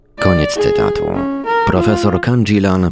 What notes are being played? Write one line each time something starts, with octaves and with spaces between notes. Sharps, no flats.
D5
G#4
C#4
A#4
F4